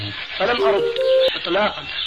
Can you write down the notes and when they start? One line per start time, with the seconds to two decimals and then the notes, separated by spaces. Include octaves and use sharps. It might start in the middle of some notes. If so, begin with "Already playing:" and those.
0.58 G4
0.77 A#4
0.97 C5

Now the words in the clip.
فلم أرد إطلاقا.